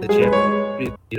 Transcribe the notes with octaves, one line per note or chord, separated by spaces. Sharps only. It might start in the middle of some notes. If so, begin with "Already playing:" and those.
Already playing: F#3
G#3 G#4
G#3 B4
C#5